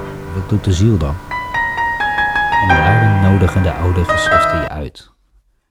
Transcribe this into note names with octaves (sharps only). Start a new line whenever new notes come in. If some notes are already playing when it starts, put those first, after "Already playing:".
Already playing: G1 G2 G3
B5 B6
A#5 A#6
A#5 A#6
G#5 G#6
G#5 G#6
G#5 G#6
A#5 A#6
G#1 G2 D#3 G3 G5 G6
D#5 D#6
G6
E5 E6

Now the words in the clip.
wat doet de ziel dan? En daarin nodigen de oude geschriften je uit